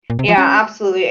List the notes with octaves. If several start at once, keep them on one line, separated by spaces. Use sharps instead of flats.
A#2
C3
F3
C#4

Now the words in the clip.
Yeah, absolutely.